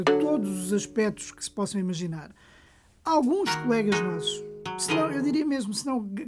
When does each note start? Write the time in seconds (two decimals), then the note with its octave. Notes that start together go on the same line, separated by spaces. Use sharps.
0.07 D3 F#3
3.46 D#3 A#3 F#4 A#4
3.92 G#3 D#4 F#4
4.65 F#3
4.88 D3 E3 F3 G#4 A#4 D#5